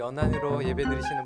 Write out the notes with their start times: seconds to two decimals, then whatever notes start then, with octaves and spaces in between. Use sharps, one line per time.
0.21 B1 F2 G#2 B2 G3
0.33 C#5 A#5
0.50 B2 D3
0.64 D#2 F3
0.83 D2 C4 F#6
1.03 G5 G#5 G6